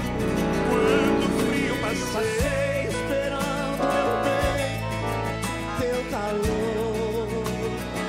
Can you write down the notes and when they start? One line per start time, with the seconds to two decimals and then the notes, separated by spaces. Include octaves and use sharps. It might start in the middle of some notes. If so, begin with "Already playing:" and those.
0.13 D3 E3 G3 A3 C#4
3.79 F4 G#4 B4 C#5 D5 F#5
4.61 D#5 G5
4.82 C5 E5 A#5
5.01 A#3 D4 G4 A4 B4 A#5
5.44 B5
5.67 G#5 C6 D#6 F6 G6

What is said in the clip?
Quando o frio passei esperando meu bem, teu calor.